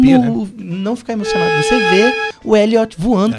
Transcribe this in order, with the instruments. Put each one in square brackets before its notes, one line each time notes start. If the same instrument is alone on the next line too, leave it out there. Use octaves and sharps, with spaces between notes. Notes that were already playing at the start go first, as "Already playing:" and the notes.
[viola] A4 G#5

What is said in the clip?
como não ficar emocionado. Você vê o Elliot voando É.